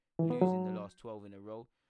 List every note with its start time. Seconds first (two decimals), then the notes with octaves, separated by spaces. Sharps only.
0.19 E3
0.30 B3
0.41 F#3